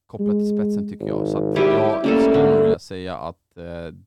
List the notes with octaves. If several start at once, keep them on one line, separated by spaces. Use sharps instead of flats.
G#3
G#1
G3 E4 G4 D#5
G3 A3 A#3 C#4 A4
D3